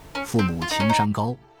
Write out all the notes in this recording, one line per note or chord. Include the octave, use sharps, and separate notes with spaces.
C#4
C4
F4
D#4
C#4
D#4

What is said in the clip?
父母情商高，